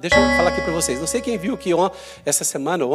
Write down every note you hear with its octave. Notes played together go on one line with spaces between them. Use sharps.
C#2 B3 C#4 D5 B6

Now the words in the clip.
Deixa eu falar aqui para vocês. Não sei quem viu que essa semana ou